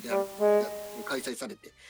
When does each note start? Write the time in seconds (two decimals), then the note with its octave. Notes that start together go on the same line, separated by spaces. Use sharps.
0.11 G3
0.41 G#3